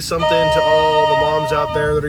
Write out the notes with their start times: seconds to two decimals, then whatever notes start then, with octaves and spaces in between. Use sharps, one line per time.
0.20 D#5 A#5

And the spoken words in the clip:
something to all the moms out there that are